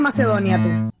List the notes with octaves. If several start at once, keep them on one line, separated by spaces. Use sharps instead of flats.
A2
A2